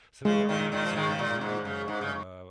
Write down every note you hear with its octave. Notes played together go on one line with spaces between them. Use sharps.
C#3 G#3
A#2 D#3
A#2 D#3
F3
D#3 G#3
C#3
A#2
G#2
C#3
G#2
C#3